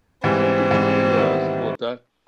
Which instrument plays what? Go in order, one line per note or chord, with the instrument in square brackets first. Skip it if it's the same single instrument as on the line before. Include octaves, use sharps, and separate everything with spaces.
[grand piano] G#2 E3 G3 [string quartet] C4
[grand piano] G#2 E3 G3
D#3 G3 B3 E4